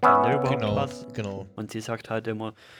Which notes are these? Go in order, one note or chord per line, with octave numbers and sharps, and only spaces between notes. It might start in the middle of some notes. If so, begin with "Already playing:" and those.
B3 C#4 E5